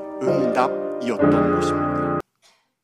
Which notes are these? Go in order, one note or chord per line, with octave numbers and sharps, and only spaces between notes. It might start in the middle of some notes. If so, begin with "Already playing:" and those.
Already playing: G3 D#4 D5
G3 D4 F4 C5 D#5
F2 D3 G#3 D4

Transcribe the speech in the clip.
응답이었던 것입니다.